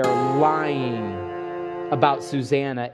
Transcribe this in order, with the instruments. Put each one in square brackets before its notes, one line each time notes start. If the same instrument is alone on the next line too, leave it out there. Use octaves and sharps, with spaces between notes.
[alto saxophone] D3 [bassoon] F3 [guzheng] G#4